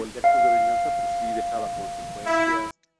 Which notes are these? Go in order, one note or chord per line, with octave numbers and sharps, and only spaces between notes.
F5
E4